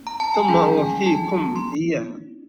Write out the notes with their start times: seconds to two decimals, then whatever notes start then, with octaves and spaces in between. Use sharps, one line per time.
0.07 A#5
0.20 A5
0.34 G#5
0.48 C#4 F4 G#4 G5
0.77 G#5
1.06 D4 F#4 A4 A5
1.35 A#5
1.56 C6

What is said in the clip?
ثم أوفيكم إياها.